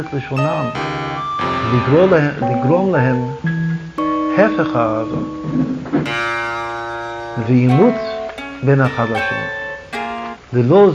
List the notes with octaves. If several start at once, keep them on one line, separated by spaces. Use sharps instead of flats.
G5
D#5 A5 D#6 E7
C#2 D#3 G4 G5
D6
G1 F2 C3
B3 C#5 G5
A#4 A5
E3 G#6
D#4 B4 D5 C#6
A#2
A3 C4 F#4
C#4
A4 A#4
A4 C5 C#5 G5
A#3 F4 G#4 A#4